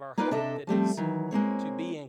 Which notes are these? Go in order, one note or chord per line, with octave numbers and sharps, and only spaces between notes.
A#3 D#4 F4 B4 D5
C3 D4 A4 D#5 E5
F3 G3 A3 C4
D#3 E3 F#3
G#3 A#3 C4 C#5